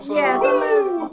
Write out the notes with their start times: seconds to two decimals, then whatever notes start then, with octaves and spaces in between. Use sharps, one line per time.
0.15 E5
0.25 G4
0.34 C#6
0.43 G5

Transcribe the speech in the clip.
So yeah, woo!